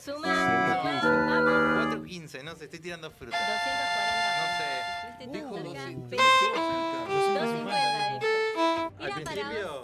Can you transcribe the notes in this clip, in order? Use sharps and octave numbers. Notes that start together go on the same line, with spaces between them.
F#2 E4 F#5 B5 D6
D#2 B4 A5 F6
G#4 D5
F5 A5
C5
E4
G4
A#3
G#5
A4
E4